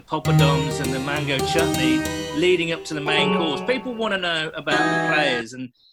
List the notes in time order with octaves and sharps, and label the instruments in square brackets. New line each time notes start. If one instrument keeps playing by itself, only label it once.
[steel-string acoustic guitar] D#3
A#4
G4
F4
C#3
G4
D#4
D#4
B4
[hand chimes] G4
[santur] F#4 G#4 [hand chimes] A4 A5 D7
[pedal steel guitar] F#3 [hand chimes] C#5 D#5
[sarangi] E3 [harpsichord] D#4 [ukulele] F#4 [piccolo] G#6